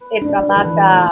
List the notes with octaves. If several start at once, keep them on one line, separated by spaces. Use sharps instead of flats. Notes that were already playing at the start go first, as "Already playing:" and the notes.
Already playing: B4
A3 D4
B4
E3 A4
A3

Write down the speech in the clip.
את רמת